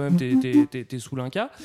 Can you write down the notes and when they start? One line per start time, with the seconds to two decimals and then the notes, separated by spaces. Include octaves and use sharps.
0.09 F3
0.31 C4
0.53 D4